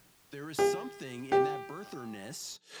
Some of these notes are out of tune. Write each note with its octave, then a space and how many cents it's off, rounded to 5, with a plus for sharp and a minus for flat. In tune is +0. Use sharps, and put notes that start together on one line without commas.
G4 +45
G4 +5